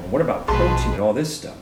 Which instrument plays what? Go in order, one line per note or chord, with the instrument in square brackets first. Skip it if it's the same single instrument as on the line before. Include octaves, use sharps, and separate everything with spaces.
[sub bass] A#1 [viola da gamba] B2 G#4 B4 [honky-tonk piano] G#3 A5 C6